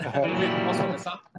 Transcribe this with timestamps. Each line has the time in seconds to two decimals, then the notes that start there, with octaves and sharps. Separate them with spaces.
0.24 E3
0.28 F#3
0.32 A#2
0.37 E4
0.41 G3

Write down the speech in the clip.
Luiz, posso começar?